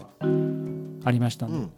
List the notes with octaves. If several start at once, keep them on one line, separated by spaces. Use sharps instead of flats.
D#3 G3 C4 E4 F#4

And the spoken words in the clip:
がありましたので、うん。